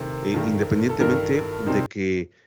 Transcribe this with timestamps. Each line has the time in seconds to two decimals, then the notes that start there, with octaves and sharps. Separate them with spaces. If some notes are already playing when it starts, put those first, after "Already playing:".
Already playing: C3 D#3 A3 C4
0.34 G2 D#3 A3
0.89 A4
1.00 G2 D#3 A3 A#4
1.66 C3 G3 C4 D#4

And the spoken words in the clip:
eh, independientemente de que